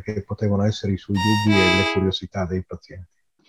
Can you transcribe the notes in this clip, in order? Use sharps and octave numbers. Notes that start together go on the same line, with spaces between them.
A#5
E4 G#4